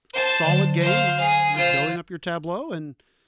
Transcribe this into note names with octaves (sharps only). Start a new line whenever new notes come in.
C5 A5
D3 F#3
C5 F5
G#4
F4 C5